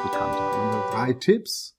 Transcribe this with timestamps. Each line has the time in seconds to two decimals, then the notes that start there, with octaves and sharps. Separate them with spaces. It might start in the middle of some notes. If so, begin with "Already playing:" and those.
Already playing: B3 G4 B4
0.13 D4
0.33 B3
0.53 F#3
0.72 F#3
0.91 F#3